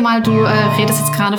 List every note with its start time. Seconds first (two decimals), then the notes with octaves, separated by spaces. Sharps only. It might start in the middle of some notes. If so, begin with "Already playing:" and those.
0.24 A#2 D3 D#5 E5 C6